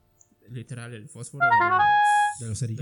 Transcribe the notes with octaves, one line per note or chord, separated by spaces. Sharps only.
F5
A#5
F4
F#4
G#5